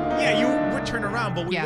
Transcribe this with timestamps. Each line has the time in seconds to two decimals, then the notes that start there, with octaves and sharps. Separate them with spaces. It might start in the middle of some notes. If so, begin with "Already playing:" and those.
Already playing: D2 D3 A#3 D#4 F4
0.11 D#4
0.25 D3
0.38 D4
0.63 C2
1.02 C3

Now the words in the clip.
would, yeah, you would turn around, but we yeah.